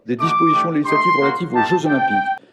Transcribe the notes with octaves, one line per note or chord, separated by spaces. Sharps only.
A3 D#4 F#4 D6
A3 D4 G4
A3 D#4 G4 C6
A#3 F#4
A#3 D#4 G4 A5
A3 D4 G4 G5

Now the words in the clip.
Des dispositions législatives relatives aux Jeux olympiques,